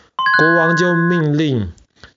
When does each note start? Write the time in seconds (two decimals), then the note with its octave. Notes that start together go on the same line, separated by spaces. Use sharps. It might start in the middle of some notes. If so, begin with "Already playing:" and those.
0.19 C6
0.26 G#6
0.34 F#6
0.41 G6